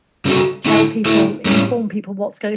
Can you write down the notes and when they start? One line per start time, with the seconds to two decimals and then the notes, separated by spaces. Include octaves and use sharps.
0.25 C#3 G3 C#4 F#4 A4
0.66 D3 A3 E4 A4
1.05 D3 A3 E4 A4
1.45 A2 G3 C#4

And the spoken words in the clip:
tell people, inform people what's going.